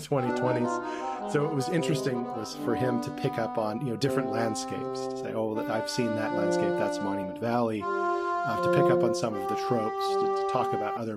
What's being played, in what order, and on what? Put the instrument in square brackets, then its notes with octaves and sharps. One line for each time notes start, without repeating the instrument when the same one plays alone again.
[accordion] C4
[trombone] B2 [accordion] D4
[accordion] D#4
F4
D#4
C4
B3
G#3
B3
B3
[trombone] C3 [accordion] B3
[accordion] G#3
B3
B3
C4
[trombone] D3 [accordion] B3
[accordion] G#3
B3
[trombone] C3 [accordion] C4
[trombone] C3
[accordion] D4
[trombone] F3
[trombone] G3 [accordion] F4
[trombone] F3
[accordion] G4
[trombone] G3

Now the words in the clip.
2020s. So it was interesting was for him to pick up on you know different landscapes to say, oh, I've seen that landscape. That's Monument Valley. Uh, to pick up on some of the tropes, to, to, talk about other